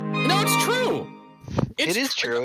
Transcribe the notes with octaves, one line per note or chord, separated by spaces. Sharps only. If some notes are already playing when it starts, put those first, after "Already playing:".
Already playing: D#3 G#3 C4
C6 D#6
A#5 D6